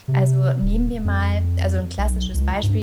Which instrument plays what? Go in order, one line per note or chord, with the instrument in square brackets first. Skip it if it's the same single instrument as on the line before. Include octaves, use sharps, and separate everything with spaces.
[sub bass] C3
D#1
F2
B1
C#2
G2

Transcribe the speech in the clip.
Also nehmen wir mal, also ein klassisches Beispiel,